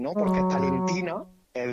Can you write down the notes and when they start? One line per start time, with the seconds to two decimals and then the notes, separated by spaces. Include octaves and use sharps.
0.15 G#3
0.24 F#3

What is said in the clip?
¿no? Porque es palentina, es